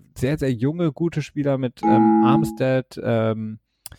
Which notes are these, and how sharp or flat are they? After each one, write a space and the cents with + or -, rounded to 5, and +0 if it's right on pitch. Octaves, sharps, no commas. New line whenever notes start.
A3 +0 E4 +0 G#5 +0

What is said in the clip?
sehr, sehr junge, gute Spieler mit ähm, Armstead, ähm,